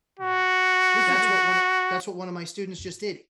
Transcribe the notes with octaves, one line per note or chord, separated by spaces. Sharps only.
F#4